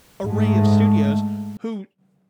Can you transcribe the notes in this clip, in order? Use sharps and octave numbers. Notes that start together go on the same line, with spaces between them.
G#2 A3